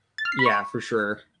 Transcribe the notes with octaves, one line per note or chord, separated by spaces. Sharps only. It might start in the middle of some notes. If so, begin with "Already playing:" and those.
A6
F6
C7
B5
C#6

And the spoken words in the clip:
Yeah, for sure.